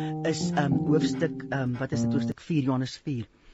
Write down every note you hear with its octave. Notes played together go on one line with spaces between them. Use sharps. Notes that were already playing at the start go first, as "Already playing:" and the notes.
Already playing: D#3
F3
D#3
C#3
C3
A#2